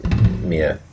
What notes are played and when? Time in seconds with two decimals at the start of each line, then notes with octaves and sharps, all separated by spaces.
0.05 E3
0.11 F#2
0.18 A2
0.24 F#3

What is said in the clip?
med